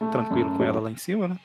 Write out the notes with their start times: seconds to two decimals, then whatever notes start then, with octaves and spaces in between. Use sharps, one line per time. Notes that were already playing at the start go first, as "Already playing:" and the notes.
0.01 A3
0.31 F#2
0.60 F#3